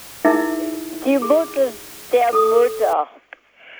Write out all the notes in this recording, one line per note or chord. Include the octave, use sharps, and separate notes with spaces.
D#4 E4 G#4 A#4 E5
G#4
A4 D#6